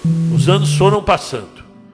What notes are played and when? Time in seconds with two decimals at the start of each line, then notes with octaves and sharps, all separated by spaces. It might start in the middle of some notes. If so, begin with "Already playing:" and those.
0.05 E3
0.37 C3
0.47 D3